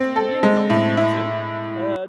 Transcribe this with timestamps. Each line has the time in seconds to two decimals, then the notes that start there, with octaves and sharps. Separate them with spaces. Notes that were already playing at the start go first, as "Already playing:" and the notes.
Already playing: C4
0.16 A4
0.43 G#3
0.70 A2
0.97 E4